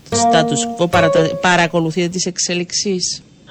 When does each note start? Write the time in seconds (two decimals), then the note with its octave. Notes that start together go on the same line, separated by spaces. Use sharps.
0.12 A#3
0.93 C#5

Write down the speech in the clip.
status quo, παρακολουθείτε τις εξελίξεις;